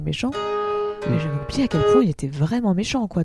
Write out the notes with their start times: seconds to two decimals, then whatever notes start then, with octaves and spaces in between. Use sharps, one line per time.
0.32 G#3 D#4 G#4
1.02 A#2 G3 C#4
1.71 G#3 D#4 G#4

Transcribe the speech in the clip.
méchant. Mais Mm. j'avais oublié à quel point il était vraiment méchant, quoi.